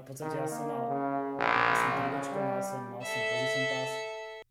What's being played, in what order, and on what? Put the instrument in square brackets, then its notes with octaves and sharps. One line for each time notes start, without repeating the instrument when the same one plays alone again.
[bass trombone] D#3
A#3
C#3
A#1
C#3
G3
[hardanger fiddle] A4 E5